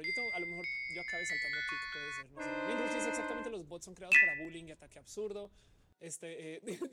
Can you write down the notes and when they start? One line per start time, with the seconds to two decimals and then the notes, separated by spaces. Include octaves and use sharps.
0.04 C7
0.64 C#7
1.08 A6
1.30 B6
1.53 F#6
1.69 C#6
1.92 F#6
2.38 D4 D#4 B4 C5
4.12 A6 B6 D#7 E7